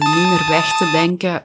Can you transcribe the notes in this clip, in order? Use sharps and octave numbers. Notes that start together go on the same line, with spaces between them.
A5 D#6